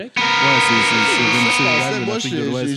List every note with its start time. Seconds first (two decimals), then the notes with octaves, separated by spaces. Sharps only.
0.17 B3 A#4